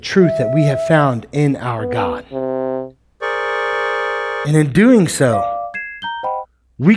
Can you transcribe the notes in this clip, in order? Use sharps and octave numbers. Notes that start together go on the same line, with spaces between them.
E5
B3
C3
G#4 A#4 C5 D5 C#6
D5 F5 D6
G#6 C7 E7
A#5 G6 G7
C5 D#5 F#5 G5 B5